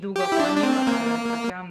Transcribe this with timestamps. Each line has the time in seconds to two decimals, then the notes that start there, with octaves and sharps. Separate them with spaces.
0.16 G4
0.32 E4
0.40 D4
0.56 D4
0.63 C4
0.87 A#3